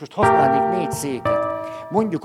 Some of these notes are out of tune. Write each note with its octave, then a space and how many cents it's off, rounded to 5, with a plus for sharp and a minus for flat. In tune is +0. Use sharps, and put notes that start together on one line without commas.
A3 +35 G4 +0 A#4 +0
E4 -45 D5 +0